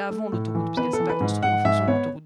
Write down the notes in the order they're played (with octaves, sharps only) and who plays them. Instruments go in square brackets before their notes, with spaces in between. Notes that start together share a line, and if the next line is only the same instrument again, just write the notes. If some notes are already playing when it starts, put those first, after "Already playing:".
Already playing: [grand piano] A4
A3
A2
E3
B3 B4
A4
E3
B4
G#2
G#2 F#5
G#2 E5
B3 C#5